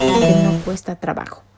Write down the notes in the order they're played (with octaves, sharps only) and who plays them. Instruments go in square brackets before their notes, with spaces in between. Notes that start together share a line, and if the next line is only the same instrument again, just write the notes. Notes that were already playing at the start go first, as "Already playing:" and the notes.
[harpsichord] C3
F#3
A#3
E3